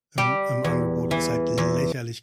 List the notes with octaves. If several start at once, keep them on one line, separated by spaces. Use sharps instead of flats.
G3 G4
E2
E3
E2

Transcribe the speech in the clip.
im, im Angebot, was halt lächerlich